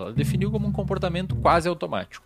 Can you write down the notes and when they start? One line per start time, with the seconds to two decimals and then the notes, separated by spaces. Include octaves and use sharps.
0.16 D2 C3 G3 A3
1.30 C#2 A#2